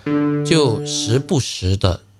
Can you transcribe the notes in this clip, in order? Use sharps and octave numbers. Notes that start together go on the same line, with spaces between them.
D3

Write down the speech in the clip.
就时不时的。